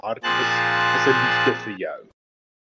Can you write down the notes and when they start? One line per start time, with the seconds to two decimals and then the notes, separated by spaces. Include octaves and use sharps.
0.23 A#2 F3 C4 G#4 A5 F#6